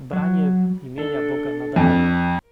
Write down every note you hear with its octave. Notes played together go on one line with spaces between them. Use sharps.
F#3
D4 A4
F2